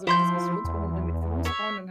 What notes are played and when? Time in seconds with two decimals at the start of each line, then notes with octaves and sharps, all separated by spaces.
0.07 F3 E4 C6 G6
0.64 E2
1.45 C#5 E5